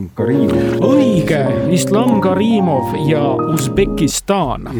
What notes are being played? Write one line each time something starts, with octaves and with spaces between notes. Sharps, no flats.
A#2 A#4
G#3 C#4
A#2
G#3 C#4
D#3 C5
G#3 C#4
D#3
G#3 C#4
C3 C#5
G3 C4
C3
G3 C4
G#5
G2 A#5
G3 C#4
G2
F5
G3 C#4 G5
G#5
A#2 A#5
G3 A#3 D#4
A#2
G3 A#3 D#4
D#3 D#6
G#3 C#4
D#3
G#3 C#4